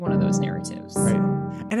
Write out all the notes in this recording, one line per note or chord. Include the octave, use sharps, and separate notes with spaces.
F#2 C#3 F3 G3 A#3 D#4
F#2 C#3 F3 G3 A#3 D#4